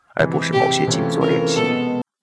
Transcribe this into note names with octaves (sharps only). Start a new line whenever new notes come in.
C3 E3 G#3
C3 E3 G#3 G4
C3 E3 A3 C#4 F4
C3 E3 A3 C#4 F4 A#4
B2 G#3 B3 A4